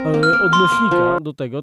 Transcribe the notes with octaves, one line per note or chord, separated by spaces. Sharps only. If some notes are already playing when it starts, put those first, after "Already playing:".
Already playing: C4 A#4
A#3
F6
A#3
A#3 C6
A#3
F3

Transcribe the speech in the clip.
odnośnika do tego.